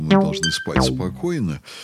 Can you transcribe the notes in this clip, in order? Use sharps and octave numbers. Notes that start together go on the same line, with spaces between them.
G3
G6
C2